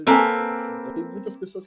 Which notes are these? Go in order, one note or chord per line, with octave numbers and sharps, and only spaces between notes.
A#3 C4 A4 B4 G#5